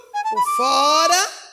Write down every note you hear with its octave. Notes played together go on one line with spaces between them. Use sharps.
G#5
A5
B5
D6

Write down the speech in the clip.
por fora,